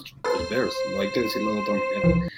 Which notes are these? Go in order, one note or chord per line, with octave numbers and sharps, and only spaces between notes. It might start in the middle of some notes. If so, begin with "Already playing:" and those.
A4 B4 C5
C2 E3 F3